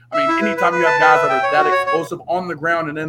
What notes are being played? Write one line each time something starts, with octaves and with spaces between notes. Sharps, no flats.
E5
E4
B4
B4
B4
A5
B4
E5
G5
C#5
F#4
C#5
C#5